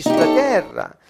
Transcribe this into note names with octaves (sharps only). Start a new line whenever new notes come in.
D#4 G4 A4 C#5 E5